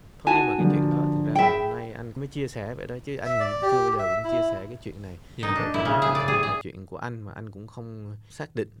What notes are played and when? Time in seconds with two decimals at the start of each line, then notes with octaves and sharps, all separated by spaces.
0.27 D#4 F#4 G#5 A5
0.58 D3 F3 A#3
1.35 G#4 E5 G5 B5
3.25 E5
3.40 D5
3.62 G4
3.99 E5
4.24 E4
5.43 D#4
5.56 D4
5.74 E4
5.85 C#3
6.02 G#4
6.15 D5
6.28 G#4
6.43 G#4